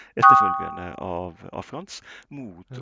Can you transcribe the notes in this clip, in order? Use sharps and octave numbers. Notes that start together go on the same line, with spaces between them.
G5 C#6 D#6 F#6